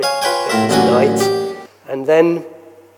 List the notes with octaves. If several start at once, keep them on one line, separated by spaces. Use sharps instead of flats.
C#5 F5 G#5
F4 B4 C#5 G5 G#5
A2 F4 A#4 E5
A1 F#2 D3 A#3 F#4 G#5
G4